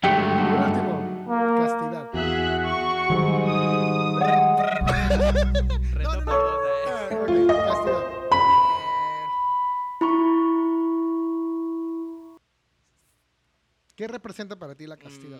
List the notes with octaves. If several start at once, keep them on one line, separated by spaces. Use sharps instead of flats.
G2 D3 F#3 G#3 A3 G4
D#4 F#4 A4
A#3
E2 F#4 G#4 E5 F#6
C#6
G#2 D#3 F#3 G3
D#6
G#3 F#5
B1 G3
A4 C#5
A3
F4
D#5
C6
C5
B5
E4 B5 C#6